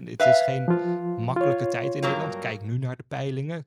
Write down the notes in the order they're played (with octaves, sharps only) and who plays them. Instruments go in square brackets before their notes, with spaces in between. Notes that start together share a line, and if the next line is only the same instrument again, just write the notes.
[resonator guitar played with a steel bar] B4 E5 F5
[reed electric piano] F3 F4
F4 C#5
[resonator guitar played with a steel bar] G2 F#3 A#3